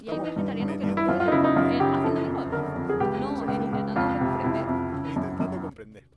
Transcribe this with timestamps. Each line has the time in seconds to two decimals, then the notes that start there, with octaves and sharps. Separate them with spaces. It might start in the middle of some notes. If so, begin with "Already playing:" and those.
0.12 E3 D#4
0.36 G2
0.60 G2
0.83 G2
0.97 E4
1.08 F#2 F4
1.20 F4
1.28 D#4
1.32 C#3 E4
1.44 D#4
1.56 F#2 F4
1.80 C#3 G4
2.04 F3 A4
2.28 F2
2.52 D3 A#4
2.76 F2
2.89 G#4
3.00 C#2 G4
3.24 C#3
3.48 C#2
3.73 C#2
3.96 F2 F4
4.21 C3
4.44 C3 E4
4.68 F2
4.92 C#3
5.16 F#2
5.40 F#2